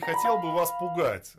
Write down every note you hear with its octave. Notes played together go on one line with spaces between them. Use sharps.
A#5
B5
F5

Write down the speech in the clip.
хотел бы вас пугать.